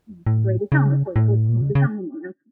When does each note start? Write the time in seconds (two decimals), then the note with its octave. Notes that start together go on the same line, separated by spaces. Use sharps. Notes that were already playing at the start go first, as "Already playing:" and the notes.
0.27 A2
0.72 C#3
1.16 A2
1.49 A#2
1.61 C#3
1.75 C#3